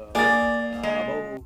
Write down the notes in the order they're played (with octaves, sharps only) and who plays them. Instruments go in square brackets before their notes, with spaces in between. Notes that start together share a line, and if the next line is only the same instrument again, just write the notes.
[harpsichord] A#3 [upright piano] G#4 A6 [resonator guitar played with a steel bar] D5
[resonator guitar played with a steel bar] G#3